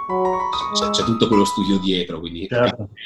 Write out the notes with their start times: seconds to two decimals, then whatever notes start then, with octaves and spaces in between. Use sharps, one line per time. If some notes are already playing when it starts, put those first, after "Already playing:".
Already playing: C#6
0.09 F#3 B5
0.25 A#5
0.33 C#6
0.40 B5
0.53 D#6
0.61 C#6
0.71 G#3
0.82 E6
1.02 D#6
1.32 B5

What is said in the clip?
c'è, c'è tutto quello studio dietro, quindi certo.